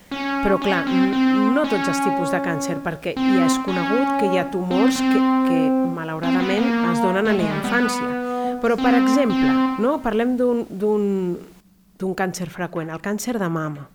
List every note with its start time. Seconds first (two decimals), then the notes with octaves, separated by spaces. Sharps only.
0.11 C#4
0.62 C#4
0.87 C4
1.13 C4
1.64 C#4
3.17 C4
3.68 C#4
4.71 C4
4.96 C4
6.23 C4
6.40 B3
6.58 A#3
7.25 A3
7.39 G#3
7.50 G3
7.64 B3
8.78 C4
9.30 C4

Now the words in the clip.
Però, clar, no tots els tipus de càncer, perquè ja és conegut que hi ha tumors que, que malauradament, es donen a la infància. Però, per exemple, no? parlem d'un càncer freqüent, el càncer de mama.